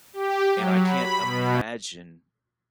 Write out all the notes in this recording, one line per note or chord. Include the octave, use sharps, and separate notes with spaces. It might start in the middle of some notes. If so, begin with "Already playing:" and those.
G4
F#3
B5
B2